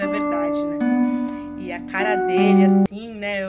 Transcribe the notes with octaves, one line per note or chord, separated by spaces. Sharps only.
D4
B3
F#4
G3